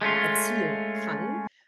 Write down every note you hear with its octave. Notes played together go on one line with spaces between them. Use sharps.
G#3 A3 C#4 F4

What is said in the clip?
erzielen kann